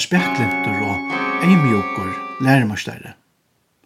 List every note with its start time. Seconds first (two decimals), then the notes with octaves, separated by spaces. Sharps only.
0.17 C3 F#3 C#4 C#6
1.10 F#3 G#3 C4 G4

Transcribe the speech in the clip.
speklintur og eimjúkur læremastære.